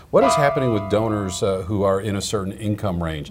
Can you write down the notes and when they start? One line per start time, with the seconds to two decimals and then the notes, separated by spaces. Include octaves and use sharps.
0.21 E5 F5 B5 D6 D#6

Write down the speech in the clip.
What is happening with donors uh, who are in a certain income range?